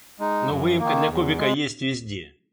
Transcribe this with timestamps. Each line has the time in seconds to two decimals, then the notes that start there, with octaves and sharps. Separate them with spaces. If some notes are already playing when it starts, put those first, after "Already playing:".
0.19 G#3 D#4
0.49 F#2
0.79 D#3 A#3
1.09 E2
1.38 G#3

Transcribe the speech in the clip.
Ну, выемка для кубика есть везде.